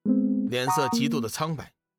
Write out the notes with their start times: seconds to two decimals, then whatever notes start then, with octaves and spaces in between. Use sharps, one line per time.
0.06 G#3 B3 C4
0.67 F#5 A#5 C#6 D#6
0.93 A#3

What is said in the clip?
脸色极度的苍白。